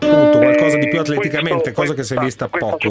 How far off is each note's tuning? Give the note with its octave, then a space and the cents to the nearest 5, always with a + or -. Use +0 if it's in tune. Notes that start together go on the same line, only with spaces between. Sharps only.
D4 +30